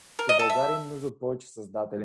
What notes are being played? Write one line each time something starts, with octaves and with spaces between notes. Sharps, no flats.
A#4
D#5
A4
E5